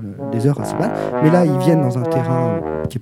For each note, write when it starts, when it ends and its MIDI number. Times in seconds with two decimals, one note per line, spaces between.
0.19 0.42 49
0.57 1.09 32
1.11 1.40 47
1.45 1.94 54
2.02 2.55 52
2.58 2.83 39